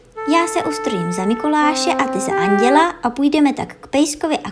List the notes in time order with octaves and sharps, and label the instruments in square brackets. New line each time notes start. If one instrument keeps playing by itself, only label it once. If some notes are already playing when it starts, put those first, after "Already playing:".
[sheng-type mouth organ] A4
C4
G4